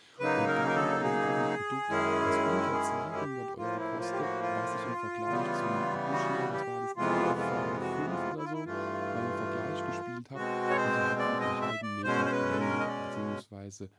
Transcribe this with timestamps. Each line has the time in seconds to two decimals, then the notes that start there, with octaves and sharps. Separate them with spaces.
0.20 C#3 F#3 A#3 D#4 B4
0.47 A#4
0.68 A#4
0.76 A4
1.04 G#4
1.89 F#2 D#3 G#3 C#4 E4
2.73 G#4
3.09 G#4
3.15 G4
3.58 A2 F3 A#3 F4
3.79 E4
4.00 F4
4.13 G4
4.21 F#4
4.42 F4
5.27 C#3 E3 G3 B3
6.12 F#4
6.53 G4
6.96 F2 C3 E3 G#3 B3 F4
7.39 F4
7.81 F#4
8.09 F4
8.37 E4
8.45 F4
8.53 E4
8.65 G2 E3 A3 F4
10.34 B2 G#3 C4 F#4
10.70 C#5
10.77 C5
11.19 D5
11.40 D#5
11.62 E5
11.83 D5
12.04 B2 G#3 C#4 C5
12.26 C5
12.32 B4
12.51 A4
12.60 A#4
12.80 D#5
12.88 D5